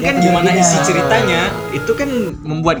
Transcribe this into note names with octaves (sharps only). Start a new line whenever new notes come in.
F5
F5
F5
D#5
C#5
B4
A#4
G#4
A#4
B4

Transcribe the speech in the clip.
kan gimana Iya. isi ceritanya? Nah, itu kan membuat